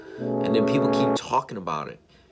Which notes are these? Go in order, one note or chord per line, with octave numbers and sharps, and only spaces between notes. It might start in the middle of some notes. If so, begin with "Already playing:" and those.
B2 A3 C#4 G#4